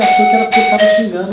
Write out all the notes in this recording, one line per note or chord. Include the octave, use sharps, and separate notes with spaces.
F#5
F#5
D#5